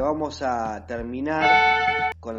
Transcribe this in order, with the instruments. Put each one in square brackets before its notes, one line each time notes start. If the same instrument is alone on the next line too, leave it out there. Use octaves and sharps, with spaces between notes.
[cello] A4 F#5